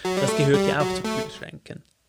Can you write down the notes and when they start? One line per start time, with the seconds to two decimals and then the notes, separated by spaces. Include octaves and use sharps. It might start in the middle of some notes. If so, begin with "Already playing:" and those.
0.05 F#3
0.17 G3
0.28 A3
0.54 G3
0.80 F#3
1.05 A3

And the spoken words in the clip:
das gehört ja auch zu Kühlschränken.